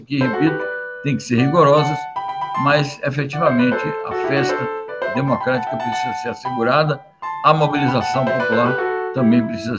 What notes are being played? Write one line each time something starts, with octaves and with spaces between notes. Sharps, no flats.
A4 C5
F#4 A4
G4 B4
B4 D5
D5 F#5
F#5 A5
G5 B5
G5 B5
G5 B5
A5 C6
G5 B5
D5 F#5
C5 E5
B4 D5
A4 C5
F#4 A4
E4 G4
D4 F#4
A4 C5
B4 D5
C5 E5
G5 B5
A5 C6
G5 B5
F#5 A5
E5 G5
F#5 A5
F#5 A5
G5 B5
A5 C6
G5 B5
F#5 A5
G5 B5
F#5 A5
E5 G5
C5 E5
B4 D5
A4 C5
G4 B4
F#4 A4
E4 G4
E4
E4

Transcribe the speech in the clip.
que, repito, têm que ser rigorosas, mas efetivamente a festa democrática precisa ser assegurada, a mobilização popular também precisa